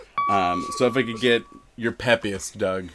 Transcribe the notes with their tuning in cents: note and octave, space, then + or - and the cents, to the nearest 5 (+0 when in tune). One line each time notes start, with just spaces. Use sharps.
C#6 +45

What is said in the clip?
Um, so if I could get your peppiest, Doug.